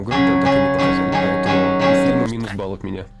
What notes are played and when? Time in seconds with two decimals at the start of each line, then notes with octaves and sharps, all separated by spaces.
0.11 C#3 F#3 C#4 G#4
0.45 C#3 F#3 C#4 G#4
0.78 D#3 F#3 C#4 G#4
1.12 D#3 F#3 C#4 G#4
1.46 D#3 F#3 C#4 G#4
1.79 D#3 F#3 C#4 G#4